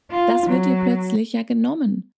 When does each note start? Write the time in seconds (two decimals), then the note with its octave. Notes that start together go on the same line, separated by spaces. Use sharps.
0.11 F4
0.47 F#3